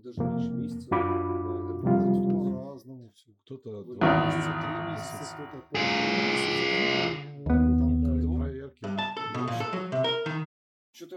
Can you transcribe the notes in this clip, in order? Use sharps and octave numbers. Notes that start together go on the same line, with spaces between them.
F2 C3 A#3
F#2 D4 F4 F#4 B5 D6
F2 C3 F#3 G3 F4
G#1 E2
F4 G#4
D#2 B3
G2
A5
A4
B2
A#2
A4
F#3
C3
A#4
D#3